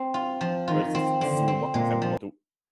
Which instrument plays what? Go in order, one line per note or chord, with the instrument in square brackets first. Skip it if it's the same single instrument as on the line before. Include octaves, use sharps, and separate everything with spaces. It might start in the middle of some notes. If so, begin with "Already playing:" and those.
Already playing: [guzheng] C4
F4
F3
[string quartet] D#3 [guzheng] F4
[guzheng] C4
[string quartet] D3 [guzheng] C4
[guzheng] C4
[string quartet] A#2 [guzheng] G#3
[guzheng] F3